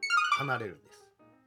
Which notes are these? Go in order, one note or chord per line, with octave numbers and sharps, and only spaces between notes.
C#7
F6
D#6
F#6
D6